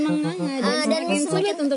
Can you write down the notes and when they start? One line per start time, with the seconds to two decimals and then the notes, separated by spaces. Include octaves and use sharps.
0.09 F3
0.24 E3
0.39 F3
0.63 G3
0.85 A3
1.09 G3
1.31 E3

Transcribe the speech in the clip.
menganga dan Ah, semakin, sulit untuk